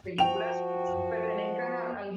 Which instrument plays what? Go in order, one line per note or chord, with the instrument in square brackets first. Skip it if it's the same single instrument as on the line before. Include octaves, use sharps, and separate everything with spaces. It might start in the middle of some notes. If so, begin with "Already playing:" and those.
[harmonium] F3 F#4 [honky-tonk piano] G5 F7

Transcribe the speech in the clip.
películas, pertenezcan al